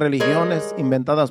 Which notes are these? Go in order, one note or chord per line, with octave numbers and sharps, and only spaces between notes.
G3 G#3 G#4 A#4 C#5 D#5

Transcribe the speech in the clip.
religiones inventadas